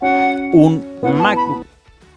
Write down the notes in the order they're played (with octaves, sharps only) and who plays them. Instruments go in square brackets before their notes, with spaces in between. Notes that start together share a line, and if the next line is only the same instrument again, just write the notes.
[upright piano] C#4 F#4 [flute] F#5
[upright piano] B3 E4 [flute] F#5
[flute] A5
B5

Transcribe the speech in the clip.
un MacBook